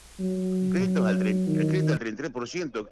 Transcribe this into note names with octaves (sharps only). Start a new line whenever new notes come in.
F#3
D#3